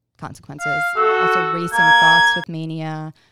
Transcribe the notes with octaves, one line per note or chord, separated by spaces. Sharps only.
F5
F#4 A4
A#3 G#6